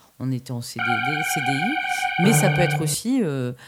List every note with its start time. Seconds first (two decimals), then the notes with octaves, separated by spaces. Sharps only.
0.79 F#5 G5 F6 F#6
2.23 D3 D#3 F3